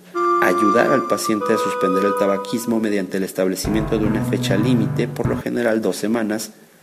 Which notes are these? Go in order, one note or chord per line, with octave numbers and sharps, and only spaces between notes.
F4 D6
B4 D#6
F#1 D#3
B2 A#3
G2 B2 D3
B2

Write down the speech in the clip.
ayudar al paciente a suspender el tabaquismo mediante el establecimiento de una fecha límite, por lo general dos semanas,